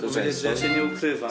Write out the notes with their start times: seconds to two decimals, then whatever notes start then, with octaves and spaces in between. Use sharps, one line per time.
0.10 C3
0.27 F3
0.45 C2
0.61 D4 F5
0.79 F#3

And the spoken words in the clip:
to powiedzieć, że ja się nie ukrywam.